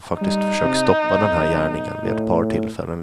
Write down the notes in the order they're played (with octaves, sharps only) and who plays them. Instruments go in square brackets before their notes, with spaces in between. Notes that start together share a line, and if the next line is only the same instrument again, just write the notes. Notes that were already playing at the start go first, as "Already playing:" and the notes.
[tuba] G3 [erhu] D#4
[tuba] C3
B1
A2